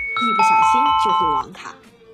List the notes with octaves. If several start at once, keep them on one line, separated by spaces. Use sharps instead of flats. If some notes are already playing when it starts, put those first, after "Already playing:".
Already playing: C#7
E6
A5
C6
C6
C6